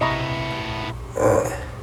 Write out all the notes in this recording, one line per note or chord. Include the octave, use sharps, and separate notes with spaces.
A2 C3 B3 E4 D#5 A#5 C#6